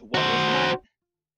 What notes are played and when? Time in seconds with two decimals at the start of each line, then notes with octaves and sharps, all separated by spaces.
0.15 F#4 C5